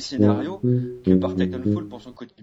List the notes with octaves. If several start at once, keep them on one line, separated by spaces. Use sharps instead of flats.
G#2
B2
F#2
F#2
G#2